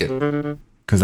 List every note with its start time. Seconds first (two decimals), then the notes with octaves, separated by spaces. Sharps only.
0.09 C3
0.21 D3
0.31 D3
0.43 D3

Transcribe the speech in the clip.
it. Because